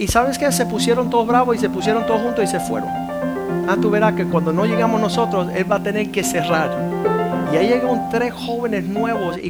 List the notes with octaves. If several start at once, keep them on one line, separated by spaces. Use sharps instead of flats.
F2 F5
F3
F2
F2
F2
F2
G5
F2 F5
D5
F2 C5
D5
F2 G5
F5
F2
G5
G5
F2 F5
D5
F2 C5
G4
F3 F4
F4
F2
F3
F3
F3 C5
D5
F5
F2
F5
F3 G5
F3
C3
C2
C2 F5
F5
F3 C5
D5
F3
G4
F3 A4
F5
C2 C5
D5
C3 F5
D5
F2 G5
F2
F2
C3
F2 F5
C5
F3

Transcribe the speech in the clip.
y sabes qué, se pusieron todos bravos y se pusieron todos juntos y se fueron. Ah, tú verás que cuando no llegamos nosotros, él va a tener que cerrar. Y ahí llegaron tres jóvenes nuevos y